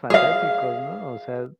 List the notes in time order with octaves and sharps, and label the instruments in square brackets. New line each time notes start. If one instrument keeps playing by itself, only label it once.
[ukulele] G#4 F5